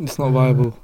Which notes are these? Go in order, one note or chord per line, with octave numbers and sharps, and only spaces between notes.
C#3